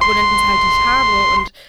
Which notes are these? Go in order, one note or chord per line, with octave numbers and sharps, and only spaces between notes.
C6